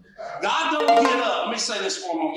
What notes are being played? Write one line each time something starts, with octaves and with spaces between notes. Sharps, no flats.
A#4
F5
A#4
C5